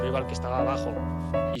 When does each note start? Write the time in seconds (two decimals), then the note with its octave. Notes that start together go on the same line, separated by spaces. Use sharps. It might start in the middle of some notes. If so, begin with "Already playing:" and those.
Already playing: E2 B4 D5
0.21 E2
0.58 D3 C#5 E5
0.96 E2
1.34 D3 C#5 E5